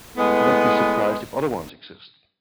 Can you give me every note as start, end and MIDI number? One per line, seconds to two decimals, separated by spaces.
0.16 1.19 45
0.16 1.19 56
0.16 1.19 59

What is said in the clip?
not be surprised if other ones exist.